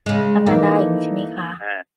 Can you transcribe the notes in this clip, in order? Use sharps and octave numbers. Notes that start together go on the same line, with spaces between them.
C#3 G#3
E3 A#3 D#4 A4